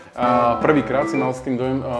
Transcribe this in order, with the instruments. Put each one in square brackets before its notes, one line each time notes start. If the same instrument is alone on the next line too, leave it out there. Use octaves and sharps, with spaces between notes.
[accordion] C3 C4 A4 [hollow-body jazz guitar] B3 [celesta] E6
[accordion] A2
[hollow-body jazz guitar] G#3 D#5
[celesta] E4 D6 B6
[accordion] D3 F3 B3 [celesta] A4 D7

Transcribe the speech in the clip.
A prvýkrát si mal s tým dojem,